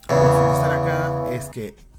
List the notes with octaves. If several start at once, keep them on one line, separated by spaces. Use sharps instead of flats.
E2 C#3